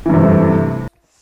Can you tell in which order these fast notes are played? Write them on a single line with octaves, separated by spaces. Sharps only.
E3 G2 C3 A3